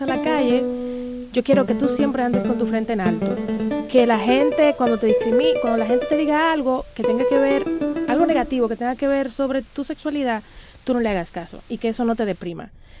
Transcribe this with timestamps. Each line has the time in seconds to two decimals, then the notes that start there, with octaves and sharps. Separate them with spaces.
0.08 E4
0.15 D4
0.26 B3
0.38 D4
0.50 B3
1.53 G3
1.68 A3
1.84 B3
1.99 A3
2.33 G3
2.45 A3
3.06 A3
3.22 G3
3.30 B3
3.37 A3
3.48 A3
3.60 A3
3.71 D4
3.98 D5
4.14 A4
4.29 G4
4.40 B4
4.52 D5
4.63 E5
4.87 D5
5.09 B4
5.21 A4
5.32 B4
5.44 B4
5.55 D5
5.67 E5
5.78 D5
5.89 B4
6.01 D5
6.12 D5
7.04 B4
7.20 B4
7.31 B4
7.36 A4
7.50 G4
7.66 E4
7.81 D4
7.96 E4
8.08 D4
8.20 D4
8.31 E4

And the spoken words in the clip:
a la calle, yo quiero que tú siempre andes con tu frente en alto que la gente cuando te discrimina, cuando la gente te diga algo que tenga que ver algo negativo que tenga que ver sobre tu sexualidad, tú no le hagas caso y que eso no te deprima.